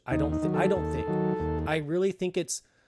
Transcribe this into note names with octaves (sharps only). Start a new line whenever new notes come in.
D#2 D#4
D#4
D#3 F#3
A4
D#2
D#3 F#3
D#2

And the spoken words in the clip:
I don't th- I don't think. I really think it's